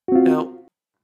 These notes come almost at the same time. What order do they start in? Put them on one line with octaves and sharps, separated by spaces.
F#4 C4 F4